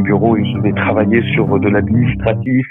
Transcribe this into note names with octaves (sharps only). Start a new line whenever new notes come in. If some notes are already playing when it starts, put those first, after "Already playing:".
Already playing: G2
C#3
A#3
C3
G2 A#2
F2
G2 G3
C#4
G3
C3
F2 D#3
G2 C4
A#2
F2
D#3
C2
A#2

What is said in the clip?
bureau et je vais travailler sur de l'administratif,